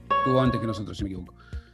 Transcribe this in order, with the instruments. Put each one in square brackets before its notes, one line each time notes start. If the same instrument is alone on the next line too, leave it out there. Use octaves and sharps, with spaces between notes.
[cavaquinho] C#5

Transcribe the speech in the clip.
tuvo antes que nosotros, si me equivoco.